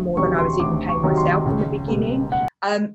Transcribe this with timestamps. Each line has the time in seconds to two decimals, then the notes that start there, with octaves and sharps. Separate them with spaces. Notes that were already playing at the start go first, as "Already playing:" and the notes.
Already playing: D2
0.17 C3 D#3 F#3 C#6
0.39 C6
0.60 D2 D6
0.89 C#6
1.03 C3 D#3 F#3
1.17 C6
1.46 C#2
1.88 B2 G3 A#3
2.32 F#5